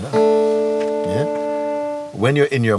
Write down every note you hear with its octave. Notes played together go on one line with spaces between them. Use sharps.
A3 D4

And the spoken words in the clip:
know. Yeah. When you're in your